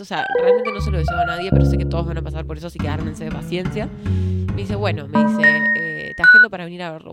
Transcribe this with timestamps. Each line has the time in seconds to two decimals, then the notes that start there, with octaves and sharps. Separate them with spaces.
0.19 G5
0.35 B4
0.65 D6
0.79 D2
1.08 F5
1.52 C#2
2.79 F#1
3.00 A3
3.31 E3
3.65 D3
3.82 G#3
4.06 F#2
4.48 G#2
4.69 G#2
5.15 A3
5.44 A#6
6.24 F#6